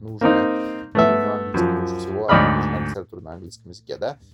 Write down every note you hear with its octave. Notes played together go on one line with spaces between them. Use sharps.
A#3 C4 D#4
A3 B3 E5
F#2 F3
D2 G#2 D5 D#5 B5 F6